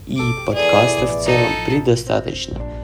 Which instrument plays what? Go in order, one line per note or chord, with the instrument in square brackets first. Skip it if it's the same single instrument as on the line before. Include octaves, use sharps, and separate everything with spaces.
[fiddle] D6
[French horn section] E2 E3 D5 [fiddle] G#4
[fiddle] D#4 A4